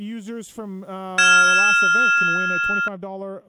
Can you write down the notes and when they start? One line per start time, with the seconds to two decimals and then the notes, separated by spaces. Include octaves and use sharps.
1.18 F6 G#6 E7